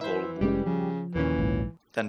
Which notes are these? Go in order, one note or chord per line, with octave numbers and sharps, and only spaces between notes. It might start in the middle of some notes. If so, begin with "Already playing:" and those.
E3 C5 E5
F1 G3 G#3 C#4 G4
C#3 F3
D#2 A#2 E3 C#4
A#1 G#2